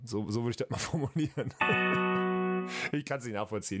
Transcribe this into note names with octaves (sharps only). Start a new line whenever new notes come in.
F#3 B3 F#4 D#5 A5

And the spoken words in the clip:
So, so würde ich das mal formulieren. ich kann es nicht nachvollziehen.